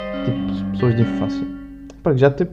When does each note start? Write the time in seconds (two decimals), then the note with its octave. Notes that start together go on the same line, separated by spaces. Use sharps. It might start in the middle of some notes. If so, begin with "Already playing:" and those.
Already playing: G3 C5 D#5
0.14 C#4
0.36 G2
0.57 G2
0.80 G3
1.02 C#4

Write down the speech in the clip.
tipo de pessoas de infância? Pá, já,